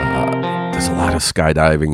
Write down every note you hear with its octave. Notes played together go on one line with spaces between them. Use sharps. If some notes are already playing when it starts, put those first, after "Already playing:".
Already playing: C3 A#4
F3
F3
C4
G#3